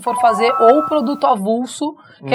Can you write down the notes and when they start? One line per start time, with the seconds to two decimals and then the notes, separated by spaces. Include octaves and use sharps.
0.07 B5
0.18 F#5
0.28 C#6
0.38 G5
0.49 E6